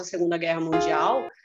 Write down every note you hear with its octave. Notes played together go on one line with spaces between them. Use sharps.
F4 G#4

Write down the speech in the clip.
a Segunda Guerra Mundial,